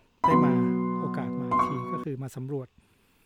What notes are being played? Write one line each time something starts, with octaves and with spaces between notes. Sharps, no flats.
B5
B2 F#3 B3 C6
C6
C#6